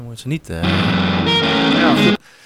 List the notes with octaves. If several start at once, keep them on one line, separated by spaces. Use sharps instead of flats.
F#2 E3
A#4
A3 C#4
B3 D#4
G#3